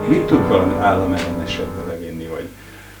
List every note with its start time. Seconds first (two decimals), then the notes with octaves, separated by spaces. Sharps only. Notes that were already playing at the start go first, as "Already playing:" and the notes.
Already playing: G2 D#3 G#3
0.31 F#2 D3 G3 B3 D4